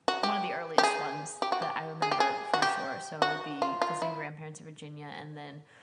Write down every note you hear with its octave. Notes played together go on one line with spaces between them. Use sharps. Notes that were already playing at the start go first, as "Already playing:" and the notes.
F#4
G4
G4
G#4
G4
F#4
G4
G#4
G4
G#4
F#4
G4
F#4
F4
F4
E4